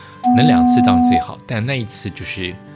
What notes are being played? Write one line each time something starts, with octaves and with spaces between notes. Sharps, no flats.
B3